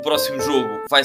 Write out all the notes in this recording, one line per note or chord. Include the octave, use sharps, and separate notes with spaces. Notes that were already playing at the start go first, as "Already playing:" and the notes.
Already playing: D5
C5
A4